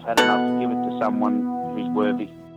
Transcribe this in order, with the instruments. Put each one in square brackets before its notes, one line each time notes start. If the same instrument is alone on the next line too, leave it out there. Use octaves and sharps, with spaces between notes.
[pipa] B2 A4 F#5 [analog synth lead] B3